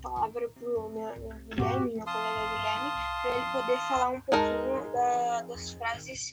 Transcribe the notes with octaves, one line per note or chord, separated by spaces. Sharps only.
G2 A#2 C4 F#4 G4
F5 A5 C6 D#6
G#3 D#4 A#4 A5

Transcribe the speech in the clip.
palavra para o meu, meu, Guilherme, meu colega Guilherme, para ele poder falar um pouquinho da, das frases